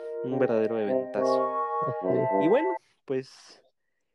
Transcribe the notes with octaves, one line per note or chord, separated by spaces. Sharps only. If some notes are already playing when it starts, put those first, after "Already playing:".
Already playing: F4 A#4 D#5
C#3 C5 D#5 G5
C3
C3 A#4 D#5 G#5 C#6
F#2 C5 E5 A5
G2